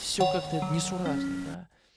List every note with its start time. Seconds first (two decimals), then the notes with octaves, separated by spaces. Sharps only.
0.20 D#3 C#5 F#5
0.62 F#3
1.06 C#4